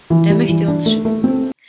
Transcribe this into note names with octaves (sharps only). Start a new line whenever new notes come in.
E3
G3
E3
D4
A3
A3
C4